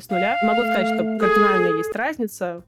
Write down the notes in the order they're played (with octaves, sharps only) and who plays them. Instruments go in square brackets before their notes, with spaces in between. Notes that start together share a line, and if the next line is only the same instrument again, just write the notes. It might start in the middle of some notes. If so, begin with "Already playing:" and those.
[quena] F5
[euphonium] A3
[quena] G#4 [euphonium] A4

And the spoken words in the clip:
с нуля. Могу сказать, что кардинально есть разница.